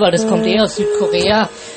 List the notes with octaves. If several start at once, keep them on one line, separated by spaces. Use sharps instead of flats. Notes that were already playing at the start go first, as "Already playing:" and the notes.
A3
G#4